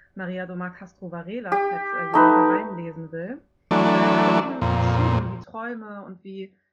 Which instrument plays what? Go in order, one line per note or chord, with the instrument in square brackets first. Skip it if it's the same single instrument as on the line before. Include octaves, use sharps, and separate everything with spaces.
[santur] G4
A3 D#4 B4
[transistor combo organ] E3 F#3 A3 D4
F2 A#2